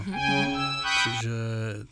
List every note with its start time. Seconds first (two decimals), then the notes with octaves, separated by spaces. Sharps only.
0.12 C#3 G5 G#5
0.53 E6
0.83 G5 B5 C#6 D#6 F#6 G6